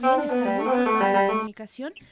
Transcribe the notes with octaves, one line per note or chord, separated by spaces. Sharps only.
C4
D4
B3
G3
A3
C4
B3
A3
G3
G3
A3